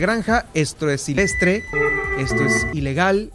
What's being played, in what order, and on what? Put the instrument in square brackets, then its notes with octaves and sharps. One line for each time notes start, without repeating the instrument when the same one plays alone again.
[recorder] B6
[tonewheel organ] D3 G#4 A4
G4
[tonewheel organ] A#2 A3 F#4 [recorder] B6